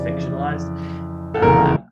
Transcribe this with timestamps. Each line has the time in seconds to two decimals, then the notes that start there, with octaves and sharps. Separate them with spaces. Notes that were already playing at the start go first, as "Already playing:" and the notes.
Already playing: F2 C#3 E3 D5
1.34 A4
1.42 F1 E2 C#3 A#4